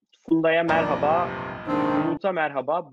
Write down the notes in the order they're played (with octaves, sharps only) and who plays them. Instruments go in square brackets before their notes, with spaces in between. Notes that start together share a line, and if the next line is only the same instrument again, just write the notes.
[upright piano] B1 F2 A#2 [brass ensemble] D4 A#4 D5
[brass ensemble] G2 C3
[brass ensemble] C2 C3 D#3 [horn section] G#2 A#3 C4 [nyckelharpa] D4